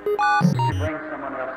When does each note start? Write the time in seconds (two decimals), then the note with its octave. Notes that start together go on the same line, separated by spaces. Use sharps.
0.06 G#4
0.19 G#5 D6 F#6
0.41 D3 F3 F#3
0.55 B2 A#5
0.72 F#2